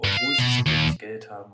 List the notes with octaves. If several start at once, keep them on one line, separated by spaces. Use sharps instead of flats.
G2
F5
B2
D#2